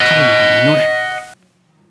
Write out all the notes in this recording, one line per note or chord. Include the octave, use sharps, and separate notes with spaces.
D#5 F#5